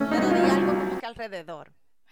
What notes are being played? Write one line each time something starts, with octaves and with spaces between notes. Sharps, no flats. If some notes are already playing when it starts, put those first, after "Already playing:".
Already playing: A3 C#4
D#4
C2 F#4
F4
C2
F#4
F#3